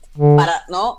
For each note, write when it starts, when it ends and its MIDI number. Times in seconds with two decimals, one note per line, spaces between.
0.17 0.40 50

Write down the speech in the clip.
para, ¿no?